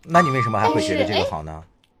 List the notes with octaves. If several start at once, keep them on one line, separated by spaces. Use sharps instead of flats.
D6
D#4